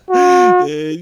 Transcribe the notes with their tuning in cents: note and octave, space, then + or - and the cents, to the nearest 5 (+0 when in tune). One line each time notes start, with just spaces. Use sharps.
F#4 -45